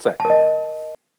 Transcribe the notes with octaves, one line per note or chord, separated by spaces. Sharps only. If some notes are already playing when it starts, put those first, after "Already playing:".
A5
A#4
D#5